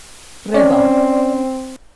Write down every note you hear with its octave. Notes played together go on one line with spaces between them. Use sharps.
C4 C#4 D5